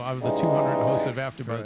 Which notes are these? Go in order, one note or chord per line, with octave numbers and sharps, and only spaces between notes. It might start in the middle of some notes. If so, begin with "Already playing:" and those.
C#3 E3 G3 G#3 D#4